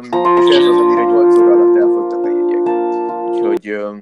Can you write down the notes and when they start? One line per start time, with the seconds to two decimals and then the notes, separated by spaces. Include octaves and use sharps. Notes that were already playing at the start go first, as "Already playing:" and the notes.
0.13 F3 A#5
0.25 C6
0.37 A#5
0.55 D4
0.97 F4
1.40 A#3
1.82 F4
2.24 D4
2.66 A#3 A5
3.09 F4